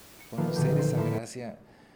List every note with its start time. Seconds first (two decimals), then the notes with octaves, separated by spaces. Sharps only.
0.20 C#7
0.37 D#3 F3 A3 A#3 F4 B4
0.55 B1 A#2 D3 D#3 G#4 G6
0.79 C5 C6
0.97 A2 A#3 E4 A4 C6 B6